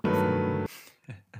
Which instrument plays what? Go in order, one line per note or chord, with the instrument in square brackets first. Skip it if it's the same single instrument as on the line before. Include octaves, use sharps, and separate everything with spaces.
[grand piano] G2 D#3 F#3 A3 B4